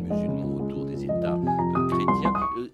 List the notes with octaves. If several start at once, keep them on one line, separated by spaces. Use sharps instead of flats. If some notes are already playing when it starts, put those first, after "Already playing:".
Already playing: F1
G#3 D#5
C#3
C#2
G#3
C#3
C#2
F2 D#5
D#5
F3
C3 G#5
F2 A#5
C3 D#6
F3 C#6
C2 C6
C2 C6
D#6
C#6